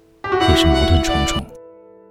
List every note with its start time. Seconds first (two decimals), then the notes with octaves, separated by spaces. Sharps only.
0.24 G4
0.32 F#4
0.41 E4 F#5
0.74 F#5
1.08 D5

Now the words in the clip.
也是矛盾重重。